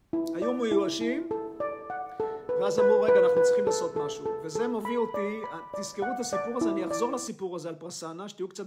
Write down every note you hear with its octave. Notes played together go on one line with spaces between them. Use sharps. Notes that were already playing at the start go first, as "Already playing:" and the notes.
E4
D5
E4
E4
A4
D5
F#5
A4
B4
B4
B4
B4
A4
A4
A4
A4
B5
D5
B5
D5
F#5
D5
E4
D5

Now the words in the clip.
היו מיואשים, ואז אמרו, רגע, אנחנו צריכים לעשות משהו. וזה מוביל אותי, תזכרו את הסיפור הזה, אני אחזור לסיפור הזה על פרסנה, שתהיו קצת